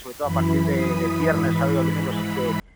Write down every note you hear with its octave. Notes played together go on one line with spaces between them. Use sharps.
F#2 E3 B5
D#6
G#2 E3 B5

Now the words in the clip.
sobre todo a partir de- del viernes, sábado y el domingo, sí que